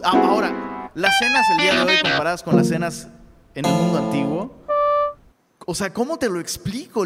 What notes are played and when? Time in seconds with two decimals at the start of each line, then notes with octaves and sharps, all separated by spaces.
0.12 G3 B3 C4 E4 F#4 G#4
1.07 G5
1.22 G#5
1.36 A5
1.59 D4
1.71 E2
1.88 D#4
2.05 C#2
2.51 D3 E3 F#3 A#3 F4 A#4
3.64 A2 F3
4.69 D5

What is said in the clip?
Ahora, las cenas el día de hoy comparadas con las cenas en el mundo antiguo, o sea, ¿cómo te lo explico?